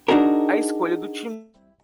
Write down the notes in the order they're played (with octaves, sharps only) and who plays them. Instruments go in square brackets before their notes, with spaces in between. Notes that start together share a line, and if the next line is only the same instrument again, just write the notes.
[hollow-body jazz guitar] D4 D#4 F#4 G#4 A#4